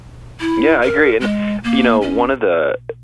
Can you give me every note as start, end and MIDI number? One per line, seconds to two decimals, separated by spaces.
0.41 0.73 64
0.83 1.11 70
1.21 1.57 56
1.64 1.97 58
2.02 2.23 61